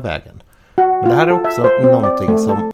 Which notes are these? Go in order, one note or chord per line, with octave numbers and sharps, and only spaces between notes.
F#4
F4
A4
E5
C5
C4
D5
A3
A4